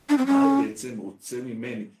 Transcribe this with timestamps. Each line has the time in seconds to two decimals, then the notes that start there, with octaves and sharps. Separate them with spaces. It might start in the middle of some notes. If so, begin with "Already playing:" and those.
0.09 D4
0.18 C4
0.26 C#4